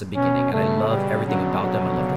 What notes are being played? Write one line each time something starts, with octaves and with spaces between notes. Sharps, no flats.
B2 C#4
C#3 A3
C#3 G3
D3 F#3
F#3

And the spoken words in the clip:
the beginning and I love everything about them. I love the